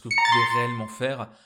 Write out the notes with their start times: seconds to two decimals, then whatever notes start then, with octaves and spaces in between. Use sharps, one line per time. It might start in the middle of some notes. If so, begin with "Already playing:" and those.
0.11 C#7
0.18 A#5
0.25 A6
0.32 C6